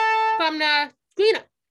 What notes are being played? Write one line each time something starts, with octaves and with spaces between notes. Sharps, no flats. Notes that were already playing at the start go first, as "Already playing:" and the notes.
Already playing: A4 A5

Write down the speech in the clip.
from the screener,